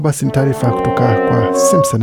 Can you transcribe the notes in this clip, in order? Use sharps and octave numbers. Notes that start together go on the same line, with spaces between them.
D3 A3
F#2 C4
C#5